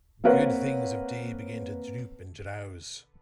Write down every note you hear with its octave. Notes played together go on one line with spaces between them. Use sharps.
A#3 C4 A#4 B4 C#5 F#5